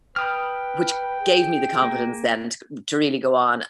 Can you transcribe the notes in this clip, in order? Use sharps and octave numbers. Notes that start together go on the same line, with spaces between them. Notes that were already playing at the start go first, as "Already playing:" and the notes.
B4 G5 B5 D#6 F6
G#4
A#3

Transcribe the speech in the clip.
which gave me the confidence then to, to really go on.